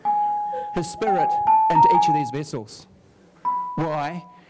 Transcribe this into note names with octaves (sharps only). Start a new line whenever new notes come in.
G#5
G5
G#5
A5
A#5
G#5
B5